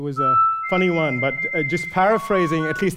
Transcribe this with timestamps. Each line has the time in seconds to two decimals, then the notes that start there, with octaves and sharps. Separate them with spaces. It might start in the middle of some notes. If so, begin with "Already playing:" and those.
0.17 E6
0.64 C7
2.10 C#6
2.60 F#6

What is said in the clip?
was a funny one, but uh, just paraphrasing at least